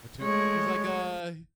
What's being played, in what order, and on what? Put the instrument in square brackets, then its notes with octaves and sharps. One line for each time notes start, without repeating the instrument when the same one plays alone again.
[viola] G#3 A3 [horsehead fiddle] C#5